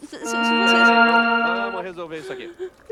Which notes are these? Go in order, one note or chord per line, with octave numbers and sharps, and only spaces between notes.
A#3 F6